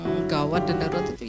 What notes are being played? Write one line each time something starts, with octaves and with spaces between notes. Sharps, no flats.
G2 D3 F#3 E4 F#4
G2 D3 F#3 F4 G4
F#4
G4
G#4